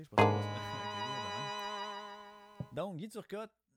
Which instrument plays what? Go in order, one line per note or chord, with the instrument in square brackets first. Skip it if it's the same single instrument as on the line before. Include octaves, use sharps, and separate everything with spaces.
[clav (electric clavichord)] G#2 G#4 [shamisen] D3 A#3 D4 [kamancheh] G#3 B5